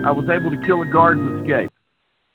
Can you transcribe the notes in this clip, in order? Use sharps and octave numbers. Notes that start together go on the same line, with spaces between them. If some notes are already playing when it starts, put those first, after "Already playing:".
Already playing: C2 A#2 G3 C4 G6
G#6
A#6
G#1 G2 D3 F3 A#3 D#6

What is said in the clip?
I was able to kill a guard and escape.